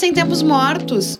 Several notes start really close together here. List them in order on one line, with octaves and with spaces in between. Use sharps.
C#4 E3 F#4 A3 B3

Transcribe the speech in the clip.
sem tempos mortos.